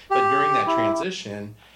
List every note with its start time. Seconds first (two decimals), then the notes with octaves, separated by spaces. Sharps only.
0.11 G4
0.67 E4